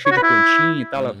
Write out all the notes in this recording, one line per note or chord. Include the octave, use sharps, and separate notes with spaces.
C#5
F#4
B4
E4